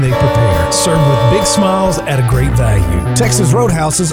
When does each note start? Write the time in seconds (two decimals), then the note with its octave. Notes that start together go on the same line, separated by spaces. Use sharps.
0.12 D4 A#4 C#5 D5
2.32 B1
3.05 B2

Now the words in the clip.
they prepare, served with big smiles at a great value. Texas Roadhouse is